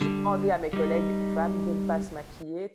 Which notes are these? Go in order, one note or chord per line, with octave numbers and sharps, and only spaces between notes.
D3 G3
G3 D#4